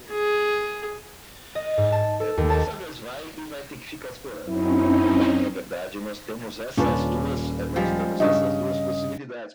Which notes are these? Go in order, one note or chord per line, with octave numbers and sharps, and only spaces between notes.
G#4
D#5
G#2
A5
A4
D#2
A5
F#2 C4 C#4 D#4 E4
D#1 C#4 D4 F4 B4
F3 G3 G#3
G2 C#3 D#5 E5